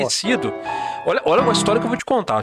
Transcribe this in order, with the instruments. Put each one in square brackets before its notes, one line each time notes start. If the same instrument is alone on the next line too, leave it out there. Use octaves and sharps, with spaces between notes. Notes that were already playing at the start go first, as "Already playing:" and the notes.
[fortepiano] E4 G4 C#5 F#5
G#5 A5
C2 E3 E4 D6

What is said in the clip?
aquecido. Olha, olha a história que eu vou te contar.